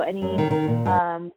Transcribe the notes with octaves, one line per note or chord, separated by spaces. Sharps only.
F#2
D#3
D#3
A#2
G2